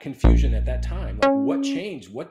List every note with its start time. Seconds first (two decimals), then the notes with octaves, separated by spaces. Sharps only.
0.24 A#1
1.22 C#4